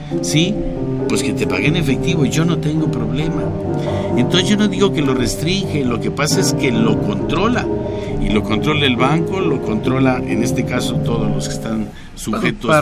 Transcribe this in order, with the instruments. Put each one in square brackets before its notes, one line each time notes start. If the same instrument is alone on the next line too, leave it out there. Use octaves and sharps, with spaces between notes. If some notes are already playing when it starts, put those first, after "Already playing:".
Already playing: [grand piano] D3
F3 C4
D3
F3 C4
C3
G3 D4 G#4
C3
G3 D4 G#4
D2
C3 G3 C4
D2
C3 G3 C4
D#2
D#3 G3 D4
D#2
D#3 G3 D4
G2
D3 F3 A#3 D#4
G2
D3 F3 A#3 D#4
C3
G3 D4
C3
G3 D4
G2
D3 G3
G2
D3 G3
D2
C3 D#3 A#3 D4
D2
C3 D#3 A#3 D4
C2
A#2 G#3 D#4 G#4
C2
A#2 G#3 D#4 G#4
G2
D3 G#3 D4 G4
G2
D3 G#3 D4 G4
G#2
D#3 A#3 F4 G#4
G#2
D#3 A#3 F4 G#4
C2
C3 F3 C4
C2
C3 F3 C4
D2
D3 G#3 C4
D2
D3 G#3 C4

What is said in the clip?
sí, pues que te pague en efectivo, yo no tengo problema. Entonces yo no digo que lo restringe, lo que pasa es que lo controla. Y lo controla el banco, lo controla en este caso todos los que están sujetos